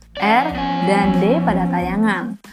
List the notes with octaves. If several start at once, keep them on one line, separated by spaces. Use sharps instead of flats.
F3 C#4 D5 F#5
B3 G#5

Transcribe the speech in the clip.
R, dan D pada tayangan.